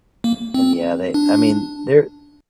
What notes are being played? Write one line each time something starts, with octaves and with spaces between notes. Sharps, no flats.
A#3
C4
D4